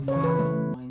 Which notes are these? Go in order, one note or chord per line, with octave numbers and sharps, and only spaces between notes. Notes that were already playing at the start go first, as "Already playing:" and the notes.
Already playing: C#3
C#5
E3
B4
A3